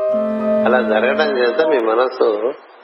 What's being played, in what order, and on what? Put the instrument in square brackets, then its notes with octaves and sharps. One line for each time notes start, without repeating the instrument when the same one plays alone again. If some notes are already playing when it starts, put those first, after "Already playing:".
Already playing: [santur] G4 C5 D#5
[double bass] A3 [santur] C4
[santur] G4 C5 D#5
C4
G4 C5 D#5
C4
G4 C5 D#5
D#4